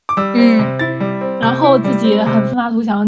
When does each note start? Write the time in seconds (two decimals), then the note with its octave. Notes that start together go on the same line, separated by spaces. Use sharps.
0.09 D6
0.17 G3 E6
0.39 C4
0.59 C3
0.79 E4 A6
1.00 G3
1.21 C4
1.42 C3 G6
1.63 E4
1.84 G3
2.04 C4
2.26 C3